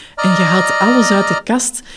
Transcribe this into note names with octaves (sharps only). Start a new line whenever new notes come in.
D5 D#5 A#5 F6